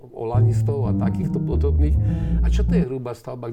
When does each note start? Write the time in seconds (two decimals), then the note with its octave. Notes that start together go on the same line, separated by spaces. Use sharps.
0.34 A2
0.85 G2
1.03 F#3
1.23 D#3
1.52 D#2
1.78 C#2
1.95 G#2
2.08 E3
2.22 A#1
2.68 F3